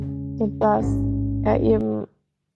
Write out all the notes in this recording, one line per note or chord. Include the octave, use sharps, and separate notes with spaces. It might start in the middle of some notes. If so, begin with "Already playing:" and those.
Already playing: E2 C#3 G#3 C#4 G#4
A1 G#2 G#3 C#4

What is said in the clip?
sodass er eben